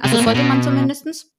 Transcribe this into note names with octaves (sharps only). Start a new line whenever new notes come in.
C3
A#3
B2
A2
B2